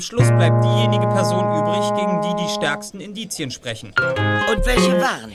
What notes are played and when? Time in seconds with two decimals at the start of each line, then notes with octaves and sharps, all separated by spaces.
0.19 A#2 G#3
3.98 C3 E3 F6
4.16 G#2 C3 G#4
4.41 C5
4.58 D1
4.77 F3 F#3 F#4 G#4
4.92 G#3